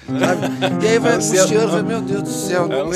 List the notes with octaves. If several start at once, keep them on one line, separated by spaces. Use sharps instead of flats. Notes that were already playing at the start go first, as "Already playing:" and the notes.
C3
G#3
C3
C3
F3
C3
D#3
D#3
F#3
D#3
F#3
C3
C3
D#3
B3
G3
D#3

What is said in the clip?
Sabe? E aí vai A ansia- angustiando, vai, meu Deus do céu, não É aguento.